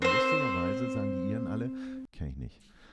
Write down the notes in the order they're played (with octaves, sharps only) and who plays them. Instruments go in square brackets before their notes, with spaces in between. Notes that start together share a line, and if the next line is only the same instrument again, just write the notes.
[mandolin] C4 C5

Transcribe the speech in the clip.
Und lustigerweise sagen die Iren alle, kenne ich nicht.